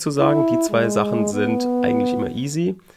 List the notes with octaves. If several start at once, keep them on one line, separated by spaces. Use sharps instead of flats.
E4
G#3
B3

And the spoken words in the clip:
zu sagen. Die zwei Sachen sind eigentlich immer easy.